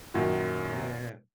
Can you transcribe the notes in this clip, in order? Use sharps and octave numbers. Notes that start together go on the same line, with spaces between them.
F#2 A#2 D#3 F#4